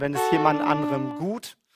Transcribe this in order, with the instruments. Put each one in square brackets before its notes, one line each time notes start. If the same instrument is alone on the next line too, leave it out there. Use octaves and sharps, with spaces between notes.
[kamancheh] F#4 A4
D4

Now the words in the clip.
wenn es jemand anderem gut